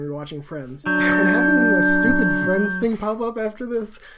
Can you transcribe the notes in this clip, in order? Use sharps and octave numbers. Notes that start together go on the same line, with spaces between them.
F#3 D4 G6